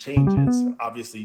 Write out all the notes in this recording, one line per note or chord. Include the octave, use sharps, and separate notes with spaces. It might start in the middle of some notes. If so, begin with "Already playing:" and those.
C#3
G3
C#3
B3